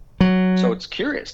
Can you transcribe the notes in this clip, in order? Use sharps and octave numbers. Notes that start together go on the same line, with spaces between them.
F#3